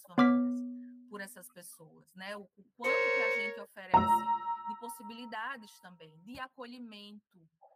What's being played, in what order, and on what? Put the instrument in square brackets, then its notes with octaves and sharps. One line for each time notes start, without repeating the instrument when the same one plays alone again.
[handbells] B3 C#5 D6 F6 B6
[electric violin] A#4 C#5 [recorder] C5 [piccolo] C#7
[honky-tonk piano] A#5 E6